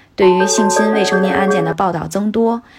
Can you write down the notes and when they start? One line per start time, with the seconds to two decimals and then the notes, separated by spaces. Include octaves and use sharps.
0.22 F#4 A5
0.40 A4 C#5 G#5
0.58 F#4 A5
0.76 A4 C#5 D5
0.93 C#4 F#5
1.12 G#4 C#5
1.24 F5
1.30 C#4 F#5
1.48 G#4 C#5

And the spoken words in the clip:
对于性侵未成年案件的报道增多，